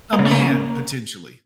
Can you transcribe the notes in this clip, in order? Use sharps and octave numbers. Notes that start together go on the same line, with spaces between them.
A#3
C#3
C#4
A#3